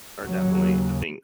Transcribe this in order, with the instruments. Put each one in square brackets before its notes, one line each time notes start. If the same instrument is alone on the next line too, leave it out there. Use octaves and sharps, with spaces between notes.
[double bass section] D#2 C#3 F#3